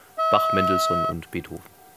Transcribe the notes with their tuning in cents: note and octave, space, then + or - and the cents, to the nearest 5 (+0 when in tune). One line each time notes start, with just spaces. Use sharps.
E5 -40